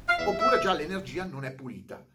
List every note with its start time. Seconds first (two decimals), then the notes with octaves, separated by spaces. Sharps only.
0.07 F5
0.19 E2 E5
0.38 E5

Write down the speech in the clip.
oppure già l'energia non è pulita.